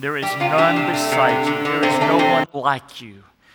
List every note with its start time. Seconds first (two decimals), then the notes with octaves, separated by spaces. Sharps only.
0.22 G3 G4
0.40 C3 F4
0.58 G3 D4
0.76 C3
0.94 A3
1.12 C3
1.29 D3
1.47 D3
1.65 D3
1.83 C3 C4
2.01 A3 D4
2.19 C3 C4